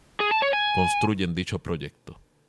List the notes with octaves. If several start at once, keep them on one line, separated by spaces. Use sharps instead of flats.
G#4
A5
C#5
G#5